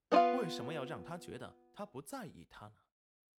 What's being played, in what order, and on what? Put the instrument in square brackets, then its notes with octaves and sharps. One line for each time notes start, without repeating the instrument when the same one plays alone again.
[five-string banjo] B3 D4 F4 B4 F5